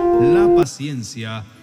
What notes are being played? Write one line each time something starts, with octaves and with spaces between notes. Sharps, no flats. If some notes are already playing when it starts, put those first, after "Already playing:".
Already playing: F4 G4
A#3
F4